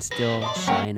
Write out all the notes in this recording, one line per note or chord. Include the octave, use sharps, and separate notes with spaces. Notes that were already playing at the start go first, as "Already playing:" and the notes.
F2 B4 A#6
D5 D#5 A5 C6
F#3
A3 A#3 C#4 F#5 G5 A#5